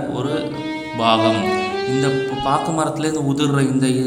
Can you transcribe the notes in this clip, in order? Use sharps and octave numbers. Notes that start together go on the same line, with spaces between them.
D4
D#4
E4
F#4
G4
G#4